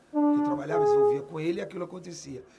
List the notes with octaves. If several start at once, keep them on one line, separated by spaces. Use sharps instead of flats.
D4
G#4